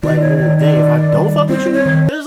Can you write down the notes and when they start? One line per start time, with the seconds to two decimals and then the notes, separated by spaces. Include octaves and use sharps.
0.03 D#3 D5
0.21 C#5
0.40 D#3 D5
0.58 D5
0.77 D#3
1.13 G3
1.49 C4 C5
1.74 C#5
1.86 D#3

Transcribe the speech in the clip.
But at the end of the day, if I don't fuck with you, then it's